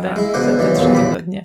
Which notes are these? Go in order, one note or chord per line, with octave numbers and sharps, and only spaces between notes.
G#3 E4
B2 D3 C5 F#5 D6
D#2 E3 F#3
B1 E2 A#2 E3
D#2 B5 D6